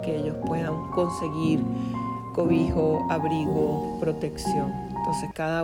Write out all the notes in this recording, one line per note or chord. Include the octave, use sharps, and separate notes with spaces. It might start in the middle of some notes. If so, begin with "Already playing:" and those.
Already playing: A#2 F#3 A#3 C#5 D#5
C5
C#5
F#2 C#3 F#3 G#5
C6
C#6
C6
C#6
A#2 F#3 C4
C6
F#2 F3 C4
A#5
G#5
D#2 D#3 F#3 A#3
C2 C3 F#3 G#5
A#5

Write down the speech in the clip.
que ellos puedan conseguir cobijo, abrigo, protección. Entonces cada